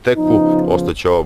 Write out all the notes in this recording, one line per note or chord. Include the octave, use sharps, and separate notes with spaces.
C#3 F3 B3 D#4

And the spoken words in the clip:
teku, ostaće